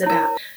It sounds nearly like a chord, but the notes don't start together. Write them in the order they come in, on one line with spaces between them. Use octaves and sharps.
C#5 E4 A#4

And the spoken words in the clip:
about.